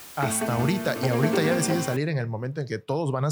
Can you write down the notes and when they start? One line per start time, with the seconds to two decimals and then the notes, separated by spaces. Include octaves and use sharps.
0.22 A2 A3
0.41 A3
0.59 A#2
0.96 A#2
1.03 C4
1.13 A#3
1.23 A3
1.33 A2 G3
1.44 A#3
1.51 C4
1.70 A2 C4